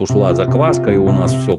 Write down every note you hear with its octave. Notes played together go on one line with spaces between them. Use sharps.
C3
F4
C3
F4
C#2
C3
C3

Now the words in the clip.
ушла закваска, и у нас все